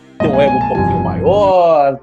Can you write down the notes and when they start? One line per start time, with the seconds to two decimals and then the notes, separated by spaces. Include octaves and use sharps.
0.20 C2 B2 F#3 A3 D#5
0.33 G#5
0.48 G#5
0.61 A5
0.75 G1 F2 C3 E3 G3 G#5
1.33 D3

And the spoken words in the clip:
tem um ego um pouquinho maior,